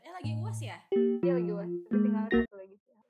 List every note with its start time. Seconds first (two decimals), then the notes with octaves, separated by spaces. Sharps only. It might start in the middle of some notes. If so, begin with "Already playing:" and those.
0.24 A2
0.92 A#3 G4
1.23 F3 F4
1.91 G#3 A#3
2.31 B1 A#3 F#4 A#6